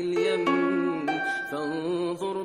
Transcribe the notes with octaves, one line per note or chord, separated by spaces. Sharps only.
A4
C#4
G5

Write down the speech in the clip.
اليم. فانظر